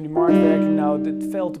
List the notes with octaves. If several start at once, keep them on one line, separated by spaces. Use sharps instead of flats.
F4
G3 D#4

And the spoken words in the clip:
die marktwerking nou het veld te